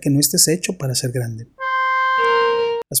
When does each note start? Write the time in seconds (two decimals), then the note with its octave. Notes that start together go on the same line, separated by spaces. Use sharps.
1.60 C5
2.20 A#4